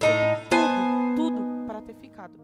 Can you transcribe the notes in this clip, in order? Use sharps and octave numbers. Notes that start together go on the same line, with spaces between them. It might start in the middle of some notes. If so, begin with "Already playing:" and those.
A2 D#4 A#5
B3 C5 G#5 A5